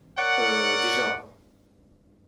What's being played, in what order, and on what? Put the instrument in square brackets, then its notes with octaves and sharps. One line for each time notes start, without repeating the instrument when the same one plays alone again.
[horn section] A#4 C#5 D5 F#5